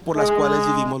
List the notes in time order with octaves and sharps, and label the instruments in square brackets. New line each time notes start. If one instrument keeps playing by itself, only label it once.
[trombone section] G#3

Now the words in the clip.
por las cuales vivimos